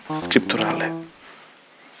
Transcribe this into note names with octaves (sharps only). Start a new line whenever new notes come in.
D#3
F2
F#2
G2
E3